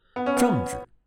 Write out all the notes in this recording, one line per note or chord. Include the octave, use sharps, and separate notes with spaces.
B3
C#4
B3